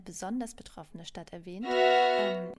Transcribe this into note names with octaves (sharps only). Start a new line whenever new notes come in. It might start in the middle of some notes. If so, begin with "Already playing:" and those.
B3 F#4 E5 F6 A#6